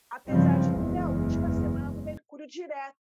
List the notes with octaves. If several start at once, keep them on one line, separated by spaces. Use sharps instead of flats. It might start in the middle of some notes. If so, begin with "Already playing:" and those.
G2 C#3 E3 F3 G3 C4
F#1 E2 G#3